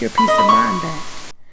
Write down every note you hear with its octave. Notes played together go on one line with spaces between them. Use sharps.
B5
D#5
B5
C#6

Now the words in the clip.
your peace of mind back.